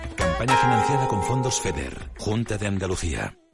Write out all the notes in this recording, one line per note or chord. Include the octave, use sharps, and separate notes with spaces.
C#5
C4 G4 G#4 A#4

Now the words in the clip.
Campaña financiada con fondos FEDER, Junta de Andalucía.